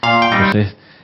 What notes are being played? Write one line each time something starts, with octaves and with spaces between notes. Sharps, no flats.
A#2 F5
G5
G3 C4 D#4